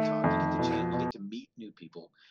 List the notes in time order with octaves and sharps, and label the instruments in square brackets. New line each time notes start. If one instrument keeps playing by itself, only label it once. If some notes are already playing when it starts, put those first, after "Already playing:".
Already playing: [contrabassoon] D#3 [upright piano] A3
[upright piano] F2
[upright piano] B2 [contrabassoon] E3
[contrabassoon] F3
[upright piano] B2